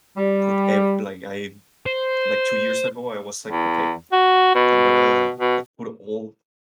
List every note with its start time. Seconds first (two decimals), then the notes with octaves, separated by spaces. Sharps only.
0.17 G3
1.86 C5
3.50 E2
4.12 F#4
4.55 B2
5.40 B2